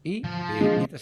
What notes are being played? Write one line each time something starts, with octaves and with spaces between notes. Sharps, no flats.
F3
G#3